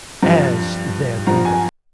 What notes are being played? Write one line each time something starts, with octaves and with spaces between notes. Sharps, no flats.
G2 F3
G2 F3 A#5
G#5